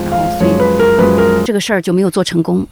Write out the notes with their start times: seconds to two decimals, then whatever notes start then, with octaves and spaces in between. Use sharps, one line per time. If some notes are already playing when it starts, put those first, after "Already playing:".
Already playing: F2 F3 G#3
0.12 F5
0.40 F#2 F3 G#3 C#5
0.60 B4
0.79 A#4
0.98 F#2 F3 G#3 B4
1.18 A#4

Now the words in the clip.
然后，所以。这个事儿就没有做成功。